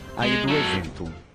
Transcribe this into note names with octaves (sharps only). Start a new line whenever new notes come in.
G#3
F#3 A4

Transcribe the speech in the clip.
aí do evento.